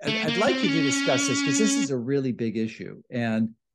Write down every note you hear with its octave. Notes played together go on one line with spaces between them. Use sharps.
A3
A#3
C4
D4
C#4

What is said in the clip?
I'd like you to discuss this because this is a really big issue and